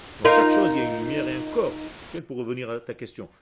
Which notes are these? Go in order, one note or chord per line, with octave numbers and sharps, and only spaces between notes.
D#4 F4 A#4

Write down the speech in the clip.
Dans chaque chose, il y a une lumière et un corps. Pour revenir à ta question.